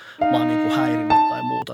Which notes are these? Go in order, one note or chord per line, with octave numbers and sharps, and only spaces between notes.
D#4 F5
A5